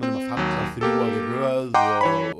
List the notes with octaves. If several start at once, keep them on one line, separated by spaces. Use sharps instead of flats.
C4
D#2 F#3
A#3 G4 A4
D#5 F#5 G5 A#5 C6 D6
E3 C#5 B5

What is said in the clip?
mönnum að falla þrjú ári röð og,